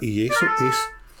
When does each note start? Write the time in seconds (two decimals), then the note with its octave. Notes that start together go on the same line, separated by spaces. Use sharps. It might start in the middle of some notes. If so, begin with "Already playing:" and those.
0.30 D5
0.36 A#4
0.41 F4
0.47 A4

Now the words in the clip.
Y eso es